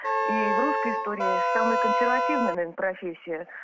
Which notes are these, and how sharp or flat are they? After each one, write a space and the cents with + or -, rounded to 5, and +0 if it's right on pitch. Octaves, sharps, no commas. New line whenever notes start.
A4 +0 C#5 -35 A5 +10
B4 +25 F5 -25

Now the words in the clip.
и в русской истории самая консервативная, наверное, профессия.